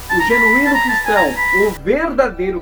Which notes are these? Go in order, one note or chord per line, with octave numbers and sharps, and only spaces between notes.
A5
A#5
B5
A5
A#5
A5
G#5
A#5
B5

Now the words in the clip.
o genuíno cristão, o verdadeiro